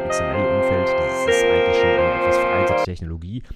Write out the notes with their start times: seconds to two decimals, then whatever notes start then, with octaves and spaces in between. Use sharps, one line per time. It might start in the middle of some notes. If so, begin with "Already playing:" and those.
Already playing: C3 F3 C4
0.09 D#5
0.33 C5
1.26 A#2 F3 C4 A#4
1.96 C5
2.67 D#3 G3 A#3